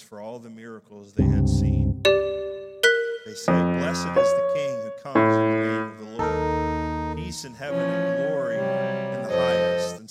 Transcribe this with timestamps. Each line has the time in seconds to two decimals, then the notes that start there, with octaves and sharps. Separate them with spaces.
1.19 C#2 G2 C3
2.05 G4 D5
2.83 A#4 F#6 B6
3.48 F2
4.16 C#5
5.15 A2
6.19 D#2 D#4 A4 A#4
7.68 E3 F3 C#4 C#5
8.52 C3 F#3 G3
9.29 F2 A4 C5 D#5